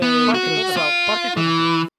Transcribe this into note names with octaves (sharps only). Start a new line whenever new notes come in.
B3
F#4
F4
E3